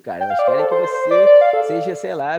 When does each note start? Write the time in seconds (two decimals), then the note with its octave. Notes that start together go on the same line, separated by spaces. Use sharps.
0.20 G5
0.30 F5
0.39 D5
0.48 C5
0.59 A4
0.72 C5
0.83 C5
0.94 C5
1.11 D5
1.26 D5
1.41 F5
1.53 A4